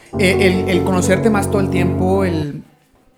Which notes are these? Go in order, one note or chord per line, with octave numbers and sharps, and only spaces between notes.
F#1 G4
F#1 F#4
F#2 A4
C#3 A4
F#1
B4
F#1
F#2
C#3
F#1
F#1
F#2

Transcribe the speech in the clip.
Eh, el, el conocerte más todo el tiempo, el,